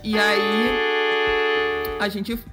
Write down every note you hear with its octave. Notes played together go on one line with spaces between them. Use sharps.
D4 F#4 G#4 A4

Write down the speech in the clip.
E aí a gente